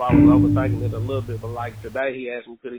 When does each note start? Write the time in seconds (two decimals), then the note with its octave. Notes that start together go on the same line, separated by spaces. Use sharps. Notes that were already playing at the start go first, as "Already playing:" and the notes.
0.09 D1 G#1 D4